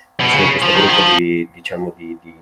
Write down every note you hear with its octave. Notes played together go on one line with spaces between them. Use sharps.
B2
C#3
F3
D#3
F3